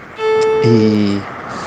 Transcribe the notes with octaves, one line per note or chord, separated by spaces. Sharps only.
A4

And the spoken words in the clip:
Y,